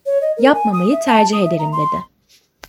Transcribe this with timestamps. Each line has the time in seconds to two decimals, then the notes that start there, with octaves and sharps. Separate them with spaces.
0.06 C#5
0.21 D#5
0.37 A#4
0.54 G#5
0.73 D#6
0.92 E5
1.07 A5
1.33 D#6
1.45 E5
1.59 A#5
1.72 C6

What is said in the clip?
Yapmamayı tercih ederim dedi.